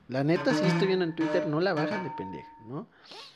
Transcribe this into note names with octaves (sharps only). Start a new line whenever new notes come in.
C#3
D3
E3
D3
D3
B2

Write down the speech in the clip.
La neta, si estoy viendo en Twitter, no la bajan de pendeja, ¿no?